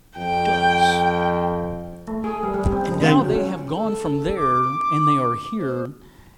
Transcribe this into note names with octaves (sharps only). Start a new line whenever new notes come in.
F2 G5
A3
G#4
G3
G3
C4
C#3
F4
F#3
C#4
A4
D6
C5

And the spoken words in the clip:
does. And now they have gone from there and they are here,